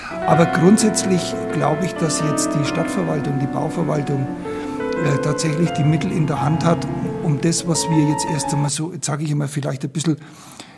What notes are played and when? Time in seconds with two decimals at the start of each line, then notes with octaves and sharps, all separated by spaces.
0.11 F#3 E4
0.22 F#4
0.27 A#2
0.34 F4
0.45 C4
0.57 E4
0.62 A3
0.79 F#3 E4
0.97 A#2
1.15 C4
1.32 A3
1.50 A3 F4
1.66 F#3
1.73 E4
1.84 F#3
1.96 C4 D4
2.19 A3 D#4
2.36 F#3
2.42 E4
2.54 F#3
2.65 C4 F4
2.88 B3
3.05 F#3
3.23 F#4
3.40 D4
3.57 B3
3.75 F#3
3.93 F#4
4.10 D4
4.28 F3
4.44 D3 A4
4.61 C4
4.79 A3 B4
4.96 F3 C5
5.15 D3
5.31 C4
5.49 A3
5.66 C3 F5
5.83 D2
6.01 A#3
6.18 F3
6.36 C3 G#5
6.53 D2
6.70 A#3
6.88 F3
7.05 A3
7.22 E3
7.40 E3
7.57 C#4
7.74 A3 A#5
7.91 E3 A5
8.09 E3 A#5
8.26 C#4 A5
8.44 D3 G#5